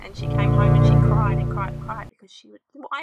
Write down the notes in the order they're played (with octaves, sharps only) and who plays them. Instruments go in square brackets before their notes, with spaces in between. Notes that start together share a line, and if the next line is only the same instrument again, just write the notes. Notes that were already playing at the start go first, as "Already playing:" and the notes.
[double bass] A#1 D3